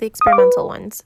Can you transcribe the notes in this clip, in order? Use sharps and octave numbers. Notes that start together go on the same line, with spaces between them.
D#6
F5
D6
B4